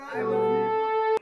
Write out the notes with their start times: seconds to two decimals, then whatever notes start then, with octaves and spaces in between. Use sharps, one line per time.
0.15 B2 G3 B3 A4